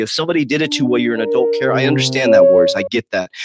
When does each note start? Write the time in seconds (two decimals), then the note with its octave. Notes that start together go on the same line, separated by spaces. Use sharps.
0.58 D4
1.18 A#4
1.62 C3
2.26 C#5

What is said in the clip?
If somebody did it to you while you're in adult care i understand that words i get that.